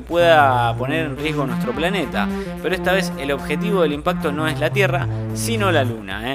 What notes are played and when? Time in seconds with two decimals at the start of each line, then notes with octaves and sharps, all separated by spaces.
0.20 C3
0.41 A2
0.52 A#2
0.84 C3
1.17 D3
1.49 F3
1.64 A3
1.73 G3
1.81 F3
2.13 G3
2.45 F3
4.06 F3
4.39 C3
4.71 C3
5.03 A2